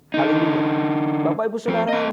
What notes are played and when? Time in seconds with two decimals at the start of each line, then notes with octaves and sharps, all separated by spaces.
0.14 D3 D#4
1.68 F2 C4
1.89 C4 D#5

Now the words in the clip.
Haleluya. Bapak Ibu Saudara yang